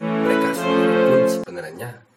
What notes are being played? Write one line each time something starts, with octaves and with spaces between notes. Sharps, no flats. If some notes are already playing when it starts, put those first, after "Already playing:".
Already playing: E3 A3 C#4
B4
F3 A3 C#4 C5
C5